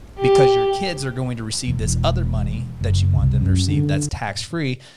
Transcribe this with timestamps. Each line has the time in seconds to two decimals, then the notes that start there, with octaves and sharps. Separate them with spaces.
0.18 G4
1.68 E1
2.81 F#1
3.15 C2
3.41 F#2
3.68 D3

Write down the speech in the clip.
because your kids are going to receive this other money that you want them to receive that's tax free.